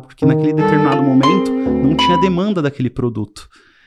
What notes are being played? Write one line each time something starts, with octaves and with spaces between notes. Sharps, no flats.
D#3
G3 A4
C4 F4
G#4 A#4 C6
D2 B4
B5